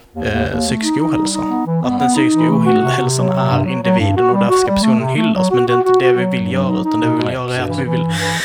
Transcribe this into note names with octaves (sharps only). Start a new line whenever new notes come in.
D#2
D#2
D#2
A3
D#4
D#4
G3
D#4
B3
E3
B3
B3
D#4
E3
A3
F#4
C3
C3
F#3
C3
G2
F#3
F#3
G2
F#4
G3
F#4
G3
A3
C3
A3
F#3
F#4
F#4
F#4
F#4
F#3
G2
F#3
D#4
D#4
B2
B2
B2
G2
E3
E3
G2
E3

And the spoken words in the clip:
eh, psykisk ohälsa. Att den psykiska ohälsan är individen och därför ska personen hyllas. Men det är inte det vi vill göra, utan det vi vill Nej, göra är precis. att vi vill